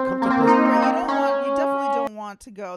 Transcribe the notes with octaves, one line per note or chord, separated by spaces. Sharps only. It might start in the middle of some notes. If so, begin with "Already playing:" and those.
Already playing: C4
A#3
C4
D#4
D#4
C4
C#4